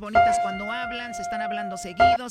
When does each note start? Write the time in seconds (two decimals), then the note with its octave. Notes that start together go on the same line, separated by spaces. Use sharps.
0.15 F5
2.00 F5